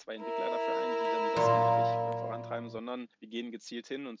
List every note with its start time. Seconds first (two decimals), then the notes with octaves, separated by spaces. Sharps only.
0.20 E4 A#4
1.36 A#2 F#3 F4